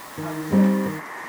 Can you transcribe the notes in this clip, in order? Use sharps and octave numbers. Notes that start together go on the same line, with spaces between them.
D#3
G3 C4 D#4
D#3